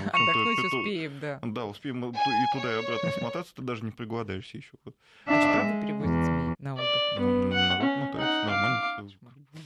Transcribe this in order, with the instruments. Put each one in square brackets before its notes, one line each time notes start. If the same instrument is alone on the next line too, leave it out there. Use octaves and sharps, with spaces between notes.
[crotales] C#6 C#7 F7
[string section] G#5
C#5
[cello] D4 E5
G#3
E2
[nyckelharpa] D5
B3
F#5
C#4
D#4 F#5
F5 D6